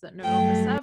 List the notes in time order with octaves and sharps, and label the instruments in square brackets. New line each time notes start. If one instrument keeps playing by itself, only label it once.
[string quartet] G2 F#3 A3 G5